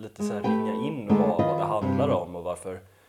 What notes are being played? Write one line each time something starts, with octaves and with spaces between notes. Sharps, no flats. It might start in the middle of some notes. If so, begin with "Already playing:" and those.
G#3
A3 G4 B4 G5
D3 G#3 A3 B3 D#4
D#3 F4 B4 D#5
G2 C3